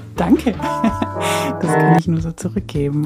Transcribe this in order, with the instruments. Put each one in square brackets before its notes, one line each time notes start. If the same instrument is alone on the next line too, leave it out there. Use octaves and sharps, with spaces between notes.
[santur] D4 E4
[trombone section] E3 F#3 G#3
[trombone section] C3 A3 [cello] D#3 [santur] B4 C5 F#5